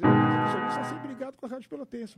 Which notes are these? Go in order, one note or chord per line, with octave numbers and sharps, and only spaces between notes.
G#2 B2 D#3 G#3